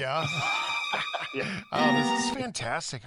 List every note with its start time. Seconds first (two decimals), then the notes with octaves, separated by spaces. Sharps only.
0.18 D6 D#6
1.76 G3 A#3 B3 A#5